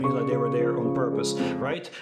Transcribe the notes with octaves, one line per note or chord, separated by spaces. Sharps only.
C#3 C#6
C#3
F3
C#3
G#3
F2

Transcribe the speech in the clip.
means that they were there on purpose, right?